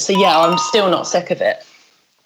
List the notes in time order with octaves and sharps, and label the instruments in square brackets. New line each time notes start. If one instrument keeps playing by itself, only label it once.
[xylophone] B5
C6
A#5
D#6
A#5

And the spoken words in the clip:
So yeah, I'm still not sick of it.